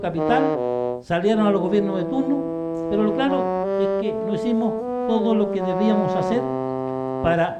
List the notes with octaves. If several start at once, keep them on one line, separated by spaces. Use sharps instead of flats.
D#3
B2
E3
F#3
G3
A3
B3
G3
F#3
C3